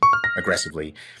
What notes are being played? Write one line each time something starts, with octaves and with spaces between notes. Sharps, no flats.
C#6
F6
A#6